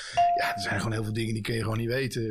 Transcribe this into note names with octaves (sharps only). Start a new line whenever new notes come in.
F5